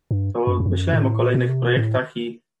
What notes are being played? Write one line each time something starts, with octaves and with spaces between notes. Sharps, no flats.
G2
F#2
F2
F#2
A2
A#2
B2
C3
B2
A2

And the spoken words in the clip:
To myślałem o kolejnych projektach i